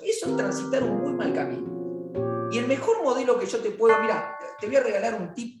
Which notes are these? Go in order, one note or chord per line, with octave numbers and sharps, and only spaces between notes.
D#3 C4 G4 A#4 B4
B2 F3 F4 G#4
C#4 F#4
F3
A#2 G4 C#5
D5 A5 C#6 F#6 A6 C7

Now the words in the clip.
Eso es transitar un muy mal camino. Y el mejor modelo que yo te puedo, mira, te voy a regalar un tip,